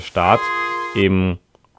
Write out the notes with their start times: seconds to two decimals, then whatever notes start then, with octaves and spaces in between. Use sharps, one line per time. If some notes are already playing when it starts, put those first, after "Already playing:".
0.24 F4 G#4 A#4 C6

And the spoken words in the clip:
Staat eben